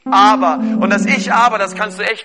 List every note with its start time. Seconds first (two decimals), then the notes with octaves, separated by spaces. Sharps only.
0.06 C4
0.23 C4
0.40 B3
0.58 A3
0.75 G3
0.93 F#3
1.63 F#3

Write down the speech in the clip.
aber. Und das Ich aber, das kannst du echt